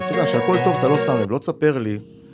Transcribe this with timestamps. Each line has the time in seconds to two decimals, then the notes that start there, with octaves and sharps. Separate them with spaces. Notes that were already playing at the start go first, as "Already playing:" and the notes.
Already playing: F#3 C#5
0.13 A#3
0.33 B2
0.53 B2
0.74 F#3
0.94 A#3